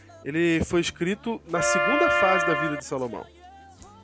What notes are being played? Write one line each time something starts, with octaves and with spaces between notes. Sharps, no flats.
F4 D5